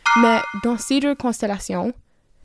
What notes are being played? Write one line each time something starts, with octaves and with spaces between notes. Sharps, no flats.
A#5 D6 F6 F#6 C7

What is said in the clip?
Mais dans ces deux constellations,